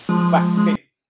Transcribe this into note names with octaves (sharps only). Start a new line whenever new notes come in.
F3 G#3
G#3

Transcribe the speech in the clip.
Va, fin,